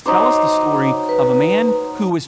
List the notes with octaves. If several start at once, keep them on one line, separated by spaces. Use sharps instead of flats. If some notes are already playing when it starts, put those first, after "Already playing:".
F#3 D#4 C5 D#5 D6
B4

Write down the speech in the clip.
tell us the story of a man who was